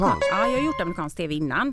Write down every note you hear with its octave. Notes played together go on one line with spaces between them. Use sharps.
B5
C#5
C6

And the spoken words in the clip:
amerikanskt? Ja, jag har gjort amerikansk tv innan.